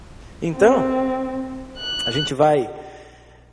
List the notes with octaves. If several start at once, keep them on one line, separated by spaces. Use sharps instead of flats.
C4
F#6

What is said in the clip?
Então, a gente vai